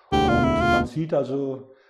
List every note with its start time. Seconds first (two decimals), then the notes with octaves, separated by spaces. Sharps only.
0.12 E1 D2 D3 G4
0.28 F4
0.44 E4
0.61 F4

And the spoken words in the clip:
Und man sieht also,